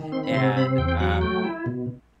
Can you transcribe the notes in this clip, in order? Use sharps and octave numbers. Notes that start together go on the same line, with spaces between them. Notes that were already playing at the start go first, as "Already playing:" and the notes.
Already playing: D#3
C4 C6
B5
C3 C6
C4 B5
E2 G5
G5
F#3 F#5
F#5
A3 G5
E4
B2